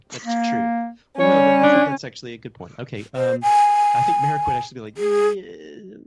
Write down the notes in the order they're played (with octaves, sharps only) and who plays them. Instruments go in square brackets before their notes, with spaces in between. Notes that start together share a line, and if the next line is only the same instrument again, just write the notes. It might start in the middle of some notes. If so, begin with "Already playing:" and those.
[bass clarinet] A#3
[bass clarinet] G3 [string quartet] C#4 [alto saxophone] C#5
[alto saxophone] D4
[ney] C5
G#5
G#4